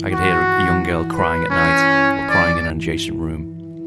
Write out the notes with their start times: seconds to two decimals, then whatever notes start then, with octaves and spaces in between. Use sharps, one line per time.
0.13 F#4
1.15 B4
1.50 C#4
2.30 D5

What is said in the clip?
I could hear a young girl crying at night or crying in an adjacent room.